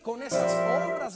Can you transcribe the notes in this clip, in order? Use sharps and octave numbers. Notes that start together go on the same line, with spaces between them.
A#4
F3 G3 A#4 E5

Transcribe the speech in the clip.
con esas obras